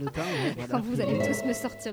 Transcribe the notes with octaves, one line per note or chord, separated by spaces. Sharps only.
C#5
A#4
C5
E5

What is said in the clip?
le temps. Quand vous allez tous me sortir